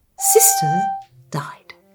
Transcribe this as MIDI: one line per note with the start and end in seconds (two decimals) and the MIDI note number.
0.20 0.98 79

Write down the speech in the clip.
sisters died.